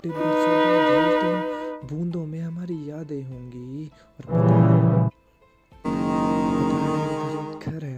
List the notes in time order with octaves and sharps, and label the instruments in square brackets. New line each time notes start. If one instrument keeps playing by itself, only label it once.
[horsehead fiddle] D#4 B4
[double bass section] A#2 C#3 E3 F3 G3
[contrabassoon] F#1 [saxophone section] D#3 G#3